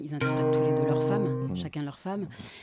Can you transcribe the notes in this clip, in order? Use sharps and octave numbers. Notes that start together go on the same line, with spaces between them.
C3 D#3 A#4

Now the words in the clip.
Ils interprètent tous les deux leur femme, chacun leur femme.